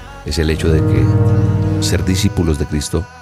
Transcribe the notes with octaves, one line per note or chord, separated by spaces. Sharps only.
A#1 G2 D#3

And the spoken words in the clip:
es el hecho de que ser discípulos de Cristo